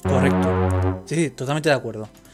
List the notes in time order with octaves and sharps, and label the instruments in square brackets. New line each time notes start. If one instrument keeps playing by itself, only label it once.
[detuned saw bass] F#2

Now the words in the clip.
Correcto. Sí, sí, totalmente de acuerdo.